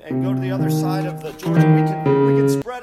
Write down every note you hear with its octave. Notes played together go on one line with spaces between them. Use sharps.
C3
D#3
E3
D#3
C#3